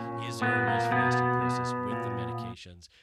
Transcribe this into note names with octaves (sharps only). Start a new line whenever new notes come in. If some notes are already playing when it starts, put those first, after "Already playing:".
Already playing: A#2 C#4
A#2 B3
A#3
B2 B3
B2
A#2